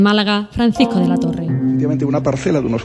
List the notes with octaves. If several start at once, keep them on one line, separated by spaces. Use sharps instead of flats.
A#3 C4 F4
C3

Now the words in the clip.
Málaga, Francisco de la Torre. Efectivamente, una parcela de unos